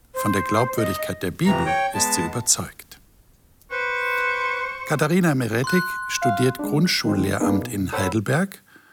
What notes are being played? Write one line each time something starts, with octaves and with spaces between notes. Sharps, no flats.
C5
D#5
F2 C3 E3 A#5
C#5 G5
G#3 B3 A5
B4 C5 C#6
C6 F#6
F5
G#3 D4
F#6
D#3 G#3 C5
A#3 B3 D4 D#4 G#4 B4
B2
A4 C5 C#5 F#5 B5 E6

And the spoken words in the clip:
Von der Glaubwürdigkeit der Bibel ist sie überzeugt. Katharina Meretik studiert Grundschullehramt in Heidelberg